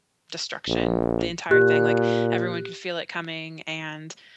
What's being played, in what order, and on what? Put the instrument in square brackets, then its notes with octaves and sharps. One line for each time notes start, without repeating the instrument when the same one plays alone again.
[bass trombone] A#1
[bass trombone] A#2 [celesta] G4 F#6